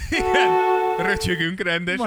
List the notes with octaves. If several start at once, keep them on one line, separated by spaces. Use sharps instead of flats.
F#4 A4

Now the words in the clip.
igen, röcsögünk rendesen.